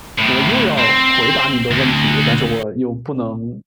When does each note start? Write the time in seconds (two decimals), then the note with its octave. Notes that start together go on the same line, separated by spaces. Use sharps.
0.18 D2 A2
0.78 C4
1.71 D2